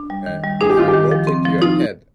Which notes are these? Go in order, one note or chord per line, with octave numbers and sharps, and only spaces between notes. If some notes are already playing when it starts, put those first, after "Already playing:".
Already playing: D4
G3
D#3
G3
D4 G#4
G4
D#3 F4
G4
D#3
F3
C4
F3
D#4 F4